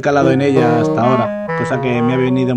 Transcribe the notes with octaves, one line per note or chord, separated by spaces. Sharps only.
F#2
E3
G#2
D#3 E3
F#3
A3
G#3
E3
C#3
D#3
E3
F#3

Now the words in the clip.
calado en ella hasta ahora, cosa que me ha venido